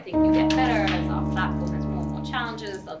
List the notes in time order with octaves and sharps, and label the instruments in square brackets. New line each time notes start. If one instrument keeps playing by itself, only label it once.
[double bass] D2 [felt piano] D#4